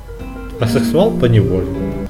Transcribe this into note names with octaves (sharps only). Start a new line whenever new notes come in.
C4
E1 A#3 D#5 F5
F3
C#3 G4
E3 G3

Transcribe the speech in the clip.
А сексуал по неволе.